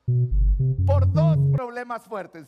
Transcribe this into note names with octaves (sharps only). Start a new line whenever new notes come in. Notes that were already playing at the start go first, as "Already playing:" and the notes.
B2
G1
C3
F#2
D#3
C#3